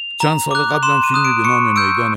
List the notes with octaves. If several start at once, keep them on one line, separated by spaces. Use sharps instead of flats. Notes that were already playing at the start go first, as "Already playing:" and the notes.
Already playing: F7
A#5
D6 F#6
C6 E7
D#7
D#6 F#6
D7
C#6 C#7
E6 G6 D7